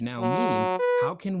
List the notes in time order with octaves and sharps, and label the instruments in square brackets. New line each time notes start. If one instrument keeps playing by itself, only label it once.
[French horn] F#3
B4